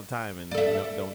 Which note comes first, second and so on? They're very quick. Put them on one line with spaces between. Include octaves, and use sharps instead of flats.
D5 A4 E5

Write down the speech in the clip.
the time and no, don't